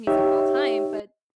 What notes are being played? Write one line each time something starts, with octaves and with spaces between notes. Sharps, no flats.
D#4 G4 C#5 E5